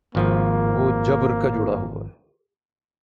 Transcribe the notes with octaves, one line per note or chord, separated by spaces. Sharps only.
G#1 F3 A#3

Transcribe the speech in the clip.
وہ جبر کا جڑا ہوا ہے۔